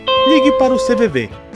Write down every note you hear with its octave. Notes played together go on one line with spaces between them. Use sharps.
C5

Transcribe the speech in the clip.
ligue para o CVV.